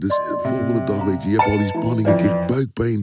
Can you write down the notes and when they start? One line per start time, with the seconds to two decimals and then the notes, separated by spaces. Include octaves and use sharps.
0.10 D5 D#5 C6
0.45 C3
0.99 F5 A#5
1.39 B4 D#5 A5 C#7
1.75 E3 E4 A#5
2.05 F2 E3 B4 D5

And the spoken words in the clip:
Dus eh, volgende dag, weet je, je hebt al die spanning, ik kreeg buikpijn.